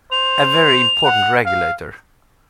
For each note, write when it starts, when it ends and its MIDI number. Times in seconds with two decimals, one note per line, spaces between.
0.12 0.90 72
0.12 1.29 101
1.05 1.37 78
1.45 1.74 77